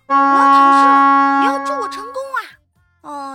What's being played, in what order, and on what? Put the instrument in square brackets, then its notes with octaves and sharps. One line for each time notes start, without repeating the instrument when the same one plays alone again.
[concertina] C#4 C#5